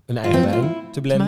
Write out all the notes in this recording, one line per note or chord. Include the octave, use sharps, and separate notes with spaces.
F4
C4
A3
F4
E4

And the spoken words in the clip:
een eigen leuk. wijn te blenden.